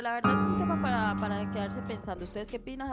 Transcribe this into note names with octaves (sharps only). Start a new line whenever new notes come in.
D1 G2 G#4 D6 D#6 F6